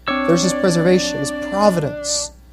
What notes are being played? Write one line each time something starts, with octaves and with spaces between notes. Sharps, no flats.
C4 D4 C#5 D6 E6 C#7
D5